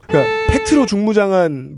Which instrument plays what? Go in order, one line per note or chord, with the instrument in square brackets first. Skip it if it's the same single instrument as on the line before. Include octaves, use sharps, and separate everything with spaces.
[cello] A4